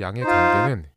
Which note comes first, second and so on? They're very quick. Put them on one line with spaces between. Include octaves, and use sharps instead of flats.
C5 D#4 F4 F5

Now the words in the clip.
양의 관계는